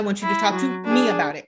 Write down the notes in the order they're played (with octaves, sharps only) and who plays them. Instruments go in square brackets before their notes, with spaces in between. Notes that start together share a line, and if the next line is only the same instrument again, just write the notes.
[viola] E4
F#3
D4 G#4